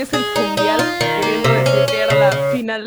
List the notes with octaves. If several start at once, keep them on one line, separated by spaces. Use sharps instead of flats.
G#4
D#4
D#4
F4
D#3
A#3
C3
C#4
C#4
C#3
C#3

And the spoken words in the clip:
es el fundial, queriendo decir que era la final